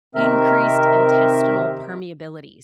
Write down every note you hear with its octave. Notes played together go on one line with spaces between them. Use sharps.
C3 D#3 C4 A#4 E5